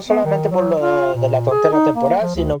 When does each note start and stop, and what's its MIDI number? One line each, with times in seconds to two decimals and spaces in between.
0.08 0.22 59
0.25 0.49 51
0.51 0.73 54
0.80 1.13 65
1.14 1.50 46
1.51 1.69 68
1.72 1.90 63
1.96 2.16 58
2.22 2.33 53
2.35 2.51 38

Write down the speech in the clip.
solamente por lo de la tontera temporal, sino